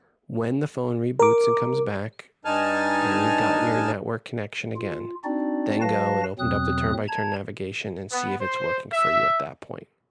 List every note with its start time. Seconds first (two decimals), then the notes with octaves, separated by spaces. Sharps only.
1.19 A#4 D6
2.45 G2 D#4 G#5 A5 F6
4.76 F4
5.24 C4 D4 D#4 F#4 D5
5.81 F#3 F#4 B4 F5 A5 A#6
6.39 E2 B2 F#3 C4 D#6 F#6
7.08 A5 A#5 G#6
8.12 B3
8.41 C5
8.92 E5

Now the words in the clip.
When the phone reboots and comes back, and you've got your network connection again, then go and open up the turn by turn navigation and see if it's working for you at that point.